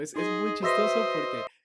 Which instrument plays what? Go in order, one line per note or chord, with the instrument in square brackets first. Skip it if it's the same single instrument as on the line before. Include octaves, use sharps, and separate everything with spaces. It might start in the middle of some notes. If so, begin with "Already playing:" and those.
[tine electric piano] D#4 C6 [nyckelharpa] G#4 D#5
[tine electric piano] F#4 B4 [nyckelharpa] C5 D#6 [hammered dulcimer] D#5 E5 C6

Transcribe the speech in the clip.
Es, es muy chistoso porque,